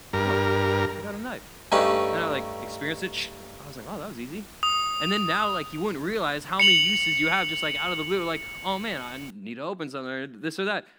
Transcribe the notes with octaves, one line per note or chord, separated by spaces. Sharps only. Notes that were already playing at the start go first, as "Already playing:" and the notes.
G2 A#4
G2 A3 C#4 D#4 G4 B4
D#6
C#7 F7 F#7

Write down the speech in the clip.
huh, I got a knife. Then I like experienced it. I was like, oh, that was easy. And then now, like, you wouldn't realize how many uses you have just like out of the blue. Like, oh man, I need to open something or this or that.